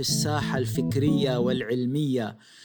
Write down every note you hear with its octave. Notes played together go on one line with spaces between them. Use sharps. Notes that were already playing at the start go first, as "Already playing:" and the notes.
C#3 E3 A3
A2
E3 A3
A2
E3 B3
A2
F#3 A3 C#4
D3
F#3 A3